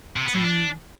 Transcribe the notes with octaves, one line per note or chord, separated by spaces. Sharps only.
C3
B3
A2
D4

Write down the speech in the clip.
to